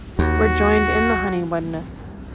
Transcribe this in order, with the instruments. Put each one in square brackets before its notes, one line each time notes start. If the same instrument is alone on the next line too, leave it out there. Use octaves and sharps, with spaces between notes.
[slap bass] D#2 [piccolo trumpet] F#4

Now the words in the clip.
We're joined in the honeyed oneness.